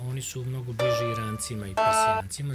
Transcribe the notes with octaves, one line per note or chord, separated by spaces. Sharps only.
D5
A3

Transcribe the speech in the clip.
oni su mnogo bliži Irancima i Persijancima,